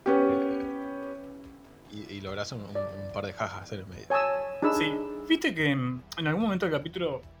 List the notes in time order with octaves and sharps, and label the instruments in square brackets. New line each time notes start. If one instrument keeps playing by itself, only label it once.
[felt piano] B3 C#4 G4
[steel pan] D5
C#5 G#5 A5 D#6 E6
D4 D#4 G#4 B5 E6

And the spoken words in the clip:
Eh, y, y logras un, un- un par de jajas en el medio. Sí. Viste que en algún momento del capítulo